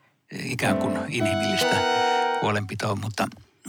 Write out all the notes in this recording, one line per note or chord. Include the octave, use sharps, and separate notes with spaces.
G2 A3 C4
E4 F#5
B3 A#4 G5